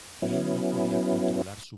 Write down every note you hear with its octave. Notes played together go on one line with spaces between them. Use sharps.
F#3 B3 C#4 E4